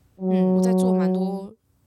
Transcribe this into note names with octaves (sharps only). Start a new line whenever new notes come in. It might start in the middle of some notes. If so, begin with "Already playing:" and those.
F#3